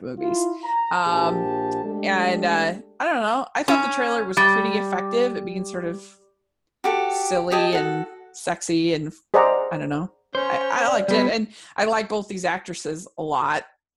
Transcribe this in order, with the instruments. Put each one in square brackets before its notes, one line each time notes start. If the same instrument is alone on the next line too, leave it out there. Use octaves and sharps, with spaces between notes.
[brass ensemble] E4 F4
A#5
A#1 G4 G#4 A5
G#3 A3 D4 G4 A4
[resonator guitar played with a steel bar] C#4
G3
[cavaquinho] F#4 G4 A4
G4 D#5 G#5 A5
F#4 A4
[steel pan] G#4 C5 D5 D#5 F#5 A#5
[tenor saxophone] C#4 [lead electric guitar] C5
[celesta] D5
[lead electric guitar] G3 B3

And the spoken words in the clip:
movies. Um and uh i don't know i thought the trailer was pretty effective at being sort of silly and sexy and i don't know i, I liked it. And i like both these actresses a lot.